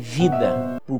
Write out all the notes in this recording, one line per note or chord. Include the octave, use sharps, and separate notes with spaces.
B2 F#5
E5
C5
B2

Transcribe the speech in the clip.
vida por